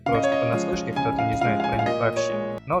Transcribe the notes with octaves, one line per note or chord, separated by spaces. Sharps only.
C#3 F5
D#5
C#5
D#5
F3 G#3
C#3 G#5
F5
F3 G#3 F5
F5
G#5
F5
A#2 D#5
C#5
G#3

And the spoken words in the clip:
просто понаслышке, кто-то не знает про них вообще. Но